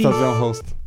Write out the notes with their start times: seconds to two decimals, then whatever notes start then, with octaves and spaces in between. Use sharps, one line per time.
0.10 A4 D5